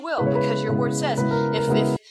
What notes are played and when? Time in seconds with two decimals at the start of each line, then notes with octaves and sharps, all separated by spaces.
0.18 C#3 G#3 B3 E4 B4
0.26 C#5
0.35 B4
0.68 C#3 G#3 B3 E4
1.18 C#3 G#3 B3 E4 B4
1.31 A#4
1.57 A#4
1.68 C#3 G#3 B3 E4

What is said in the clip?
will because your word says, if, if,